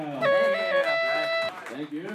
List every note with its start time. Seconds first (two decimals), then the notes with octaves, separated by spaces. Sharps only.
0.20 E5
0.25 C#5
0.54 E5
0.71 C#5
0.84 E5